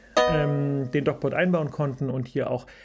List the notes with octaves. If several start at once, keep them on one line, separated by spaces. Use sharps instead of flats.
B3 D#5